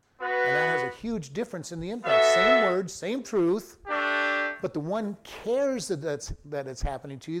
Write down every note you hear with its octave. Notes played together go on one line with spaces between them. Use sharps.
B3 F#4 B4
B3 F#4 A4 E5
A3 D4 G4